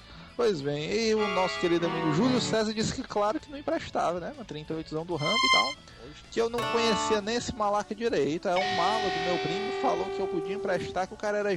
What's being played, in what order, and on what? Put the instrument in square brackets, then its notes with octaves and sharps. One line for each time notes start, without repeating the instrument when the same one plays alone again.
[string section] G#4 E5 C#6 D6 F6
E3 G3 A#3 B3 F#4
F#2 A#2 D3 D#3 C#4
[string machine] C6
[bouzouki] A3 D4
[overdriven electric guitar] G4 F#5